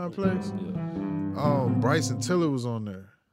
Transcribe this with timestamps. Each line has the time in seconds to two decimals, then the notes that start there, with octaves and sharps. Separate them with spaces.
0.23 G#2 F#3 G3
0.75 E3
0.96 G2
1.43 A1 B2 F#3 B3
1.65 A2 C#3 B3 C4